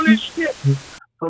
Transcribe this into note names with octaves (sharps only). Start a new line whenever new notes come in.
A3
C#3